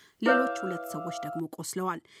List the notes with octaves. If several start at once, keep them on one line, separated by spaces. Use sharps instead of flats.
E4 B4 C#5 E5 F5 D6